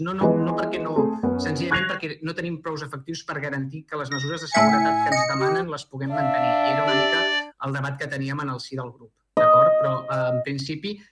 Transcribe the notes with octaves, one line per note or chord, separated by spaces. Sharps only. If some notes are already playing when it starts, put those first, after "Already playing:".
E3 F3 G#3 B3
A3 C4 G#4
F#2 B3 C#4
C#6 F#6 G#6 A#6 C7 F7
A#6
A2 E5 G#5 C#7
D#5 C#7
G4
D4 E5 F5
G4 D5
D#5